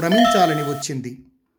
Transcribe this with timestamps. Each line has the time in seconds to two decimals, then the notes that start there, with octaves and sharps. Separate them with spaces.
0.12 E5
0.18 F5
0.25 E6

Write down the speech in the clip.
రమించాలని వచ్చింది.